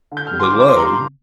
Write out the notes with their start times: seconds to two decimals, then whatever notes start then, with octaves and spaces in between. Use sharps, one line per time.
0.11 D3
0.17 G6
0.27 F6
0.33 G3
0.40 C6
0.43 D6
0.54 F4
0.60 D6
0.68 C6
0.76 G2 A#5
0.85 C6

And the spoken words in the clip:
below